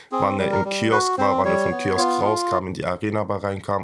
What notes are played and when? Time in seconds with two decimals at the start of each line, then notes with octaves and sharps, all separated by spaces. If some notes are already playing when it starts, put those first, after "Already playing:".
0.12 C4 G#4
0.38 G3
0.51 A#4
0.65 G3
0.91 F#4 B4
1.18 C4 C5
1.45 G3 C#5
1.71 B3
1.98 F4
2.25 F4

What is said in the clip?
wann er im Kiosk war, wann er vom Kiosk rauskam, in die Arena Bar reinkam